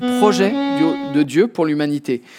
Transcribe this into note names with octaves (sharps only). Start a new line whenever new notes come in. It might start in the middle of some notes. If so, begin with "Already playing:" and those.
Already playing: B3
C#4